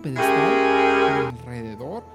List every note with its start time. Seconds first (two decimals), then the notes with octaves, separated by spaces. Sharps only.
0.17 G#3 C#4 E4 G4 G#4 A#4